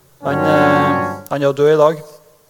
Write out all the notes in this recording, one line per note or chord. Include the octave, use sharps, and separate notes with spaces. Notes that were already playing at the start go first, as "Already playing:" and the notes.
G2 A#2 D3 F#3 C4 C#4